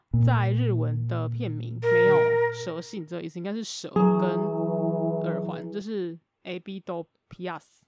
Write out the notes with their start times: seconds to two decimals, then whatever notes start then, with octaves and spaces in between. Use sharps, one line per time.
0.14 A#2
1.83 A#4
3.96 E3 F#3 G#4